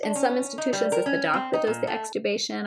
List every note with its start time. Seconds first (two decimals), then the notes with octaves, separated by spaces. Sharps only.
0.03 D4
0.15 C#4
0.58 D#4
0.73 G3
0.92 A#4
1.06 C#4
1.34 C4
1.53 D#4
1.67 A#2
1.87 A3